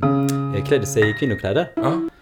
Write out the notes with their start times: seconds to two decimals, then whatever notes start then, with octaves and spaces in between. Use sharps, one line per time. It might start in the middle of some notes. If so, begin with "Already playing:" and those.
0.02 C#3
1.02 A#6
1.77 E4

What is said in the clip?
eh, klädde sig i kvinnokläder. Ja,